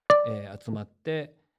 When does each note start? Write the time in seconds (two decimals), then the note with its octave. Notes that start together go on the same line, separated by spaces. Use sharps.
0.10 D5